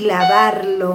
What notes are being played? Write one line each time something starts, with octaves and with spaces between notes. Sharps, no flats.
F#5